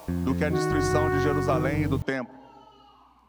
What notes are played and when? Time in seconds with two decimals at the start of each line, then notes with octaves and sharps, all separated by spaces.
0.08 F2
0.29 F2
0.50 D#3 F#4
0.71 F#1
0.91 F#1
1.12 F#1
1.32 F#1
1.53 D#3
1.73 F#1